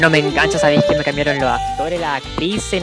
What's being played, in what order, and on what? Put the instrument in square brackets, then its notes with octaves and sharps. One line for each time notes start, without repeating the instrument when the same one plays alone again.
[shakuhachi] A4
G4
E4
G4
E5
D5
E5
A5
G5
G5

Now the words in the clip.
no me engancho, sabéis que me cambiaron los actores, las actrices,